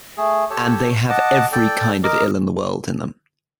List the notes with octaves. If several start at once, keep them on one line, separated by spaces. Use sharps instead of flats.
A3 G#4
G4 A4 C#5 A5
D#5 F#5 A5 D6
A4 D5 G5
A#4 D#5 D6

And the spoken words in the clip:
and they have every kind of ill in the world in them.